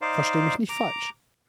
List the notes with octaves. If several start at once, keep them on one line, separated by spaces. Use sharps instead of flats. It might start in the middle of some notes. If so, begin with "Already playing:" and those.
D#4 C5 D5 F5
A#5 D6